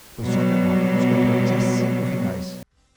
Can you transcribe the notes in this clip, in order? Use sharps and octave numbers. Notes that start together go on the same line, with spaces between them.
B2 F#3 G3